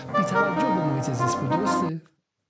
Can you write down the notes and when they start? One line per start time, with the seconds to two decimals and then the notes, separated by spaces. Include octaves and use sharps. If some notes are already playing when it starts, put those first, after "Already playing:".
Already playing: F1
0.09 D#2
0.14 D5
0.24 F1
0.34 A#4
0.40 D3
0.55 F1 D#4
0.72 D#2
0.87 F1
1.03 D3
1.19 G1 F4
1.35 G2
1.50 C4 D#4
1.66 F3 F4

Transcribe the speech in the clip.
بیتوجه به محیط زیست بود. درسته؟